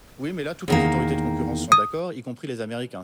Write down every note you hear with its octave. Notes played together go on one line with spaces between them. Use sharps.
E2 D#3 A#3
D#6